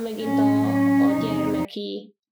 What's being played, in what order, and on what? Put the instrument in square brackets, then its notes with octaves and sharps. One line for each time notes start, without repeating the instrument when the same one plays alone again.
[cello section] A2 F#3 C#4
C#4
E2 C3 F3 D#4